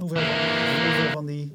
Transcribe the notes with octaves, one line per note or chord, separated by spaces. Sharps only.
E3 A#3